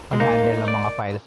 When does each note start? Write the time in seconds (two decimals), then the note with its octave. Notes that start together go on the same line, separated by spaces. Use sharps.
0.13 G#3
0.20 A#3 D#4
0.68 D5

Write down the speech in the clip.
pag-handle ng mga files